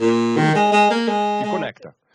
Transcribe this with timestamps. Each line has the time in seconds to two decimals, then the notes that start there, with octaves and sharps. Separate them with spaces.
0.01 A#2
0.37 D#3
0.55 G#3
0.72 G#3
0.91 A#3
1.08 G#3
1.44 G#3